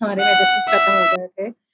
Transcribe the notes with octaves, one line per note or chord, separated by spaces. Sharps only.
F#5
E5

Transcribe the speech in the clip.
हमारे medicines खत्म हो गए थे